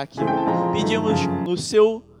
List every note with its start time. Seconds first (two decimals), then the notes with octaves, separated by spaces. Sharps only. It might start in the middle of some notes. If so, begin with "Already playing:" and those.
0.17 C#3 E3 A3 C4 G#5
0.27 G5
0.37 A5
0.46 A#2 F3 G#3 C4 A#5
0.77 G2 D#3 F#3 A3
1.07 F#2 C#3 F3 A5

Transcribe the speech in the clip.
aquilo. Pedimos no seu,